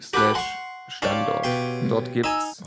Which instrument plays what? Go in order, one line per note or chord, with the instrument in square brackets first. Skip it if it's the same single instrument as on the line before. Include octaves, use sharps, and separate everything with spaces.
[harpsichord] F#4 A4 [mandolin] G4 B4 F#6
[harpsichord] F#5 C#6 [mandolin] C6
[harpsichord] D4 D5 [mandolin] F4 G4 C#5
[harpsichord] B2 G5 C6
[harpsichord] D#4 G#5 [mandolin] E6